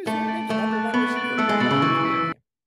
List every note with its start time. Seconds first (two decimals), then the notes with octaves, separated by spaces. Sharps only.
0.07 A3 D6
0.28 A6 D7 F#7
0.50 A3 C#6
0.72 F#6 A6
0.94 B3 C#6
1.16 F#6 A6 D7 F#7
1.38 A3 E6
1.49 G#3
1.60 B2 A6 C#7 F#7
1.71 C#3
1.82 E3 C#6
2.04 E6 B6